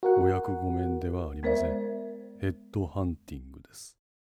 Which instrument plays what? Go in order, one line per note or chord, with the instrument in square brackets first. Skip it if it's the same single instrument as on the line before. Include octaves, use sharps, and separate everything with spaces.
[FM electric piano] F#4 A#4 F#5
[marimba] G#3 B3 A#4 C5 D5 E5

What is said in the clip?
お役御免ではありません。ヘッドハンティングです。